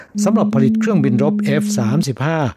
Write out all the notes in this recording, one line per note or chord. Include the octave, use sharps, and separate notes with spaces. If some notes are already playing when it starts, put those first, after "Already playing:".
G#3
A3
G#3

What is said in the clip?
สำหรับผลิตเครื่องบินรบ F-35